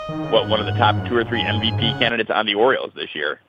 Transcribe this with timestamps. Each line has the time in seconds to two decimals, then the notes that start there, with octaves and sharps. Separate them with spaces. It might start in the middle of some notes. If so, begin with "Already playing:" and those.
Already playing: D#5
0.09 D#3
0.24 C#3
0.40 G#2 F#5
0.51 F#2
0.63 G#2
0.74 G#2
0.86 G#2
0.98 F#2
1.21 A#2
1.33 F#2 G#5
1.45 G#2
1.56 F#2
1.67 G#2
1.79 C#3 F#5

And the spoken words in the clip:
what one of the top two or three MVP candidates on the Orioles this year.